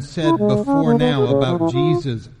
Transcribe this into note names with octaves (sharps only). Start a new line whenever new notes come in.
E4
G#3
C#4
A#3
B3
G#4
C#3
F3
E3
F4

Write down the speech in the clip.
said before now about Jesus'